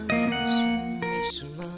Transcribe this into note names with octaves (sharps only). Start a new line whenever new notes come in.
A#3 D#5
A#3 F#5
A#4